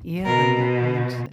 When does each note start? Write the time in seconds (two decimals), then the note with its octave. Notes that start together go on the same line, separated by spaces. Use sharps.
0.25 B2 A#4